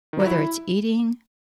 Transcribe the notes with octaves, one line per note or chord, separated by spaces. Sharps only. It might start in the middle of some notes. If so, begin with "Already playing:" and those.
D#3
F#3
E4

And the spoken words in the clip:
whether it's eating,